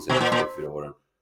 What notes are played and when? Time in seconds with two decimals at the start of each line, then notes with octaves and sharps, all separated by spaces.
0.09 B2
0.21 A#2
0.32 A#2